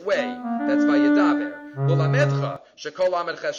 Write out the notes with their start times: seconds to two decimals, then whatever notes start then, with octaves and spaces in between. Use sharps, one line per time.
0.14 B3
0.43 A#3
0.59 D4
1.76 C#3